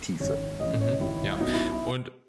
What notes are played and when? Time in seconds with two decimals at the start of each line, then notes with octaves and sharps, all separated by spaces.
0.20 G#1 G#2 D#3 C#5
0.60 A1 A2 E3 D#5
0.81 C#5
1.00 G#1 G#2 D#3 E4
1.41 B1 B2 D#4
1.54 E4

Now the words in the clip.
Tiefe. Mhm, ja, und